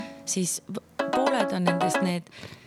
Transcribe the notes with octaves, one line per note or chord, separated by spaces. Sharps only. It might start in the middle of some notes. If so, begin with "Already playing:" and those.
Already playing: C#4 E4
C#4 E4
D#4 F#4
C#4 E4
C#4 E4
C#4 E4
D#4 F#4
C#4 E4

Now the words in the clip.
siis pooled on nendest need,